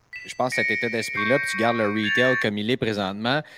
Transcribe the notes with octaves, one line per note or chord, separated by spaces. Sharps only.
B6 E7
A#6 C#7 D7
C#6 G6 C7
G#6 A6 F7